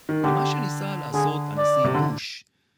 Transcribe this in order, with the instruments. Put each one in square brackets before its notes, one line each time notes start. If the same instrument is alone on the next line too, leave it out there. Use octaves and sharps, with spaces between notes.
[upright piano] D#3
[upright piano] D3 [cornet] G4
[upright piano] D3 [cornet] G#4
[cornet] D5
[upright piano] C3
D3